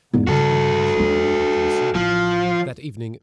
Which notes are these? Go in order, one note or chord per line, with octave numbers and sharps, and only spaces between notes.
E2 G#2
G2 C#3 F#4 A4
G#3 D4
A1 F3